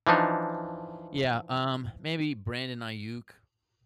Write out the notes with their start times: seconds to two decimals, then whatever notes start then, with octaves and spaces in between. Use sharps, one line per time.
0.07 E3 F3 D4 D#4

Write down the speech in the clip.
Yeah, um, maybe Brandon Aiyuk